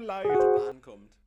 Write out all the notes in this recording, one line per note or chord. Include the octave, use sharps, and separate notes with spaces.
F#4 G#4 C5 F#5